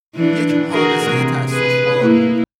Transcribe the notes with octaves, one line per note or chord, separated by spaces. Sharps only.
E3 D4
F#4 G#4 A#4
C3
G#4 B4
A#3 E4